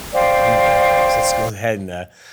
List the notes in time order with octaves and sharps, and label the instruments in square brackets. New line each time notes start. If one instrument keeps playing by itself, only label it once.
[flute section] C5 D5 F5 G5